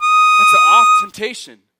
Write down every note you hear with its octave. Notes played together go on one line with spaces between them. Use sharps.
D#6